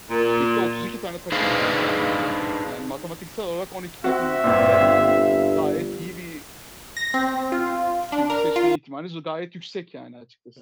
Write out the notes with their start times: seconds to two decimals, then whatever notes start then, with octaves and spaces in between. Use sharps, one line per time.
0.10 A#2
1.32 D4 D#4 G#4 B4 C5 F5
4.04 C4 F#4 E5
4.44 G1 A#2
4.80 G1 F5
6.97 A#6
7.14 C4
7.52 F4
8.12 D4
8.30 A#4
8.56 F4